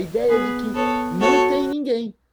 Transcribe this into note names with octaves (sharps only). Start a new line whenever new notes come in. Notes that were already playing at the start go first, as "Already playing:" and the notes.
B3 G#4 B4
B3 A4 C#5
F#4 A4 C#5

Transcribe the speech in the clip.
ideia de que não tem ninguém,